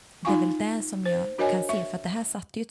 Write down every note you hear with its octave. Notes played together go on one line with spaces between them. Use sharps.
D#4 F4 F5 G#5 C#6
C5
D4 F#4 A#4 C#5 D#5 G#5
E5 C#6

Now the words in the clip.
det är väl det som jag kan se för att det här satte ju ett